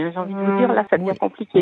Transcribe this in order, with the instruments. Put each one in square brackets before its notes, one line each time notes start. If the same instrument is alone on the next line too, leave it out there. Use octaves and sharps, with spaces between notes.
[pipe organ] G3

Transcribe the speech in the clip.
Hein. J'ai envie de vous dire, là, ça devient compliqué.